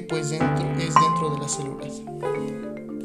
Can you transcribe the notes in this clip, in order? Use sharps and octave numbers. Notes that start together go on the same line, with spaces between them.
F4
D2 C3 B3
C6
G#4 B4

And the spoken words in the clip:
pues dentro, es dentro de las células.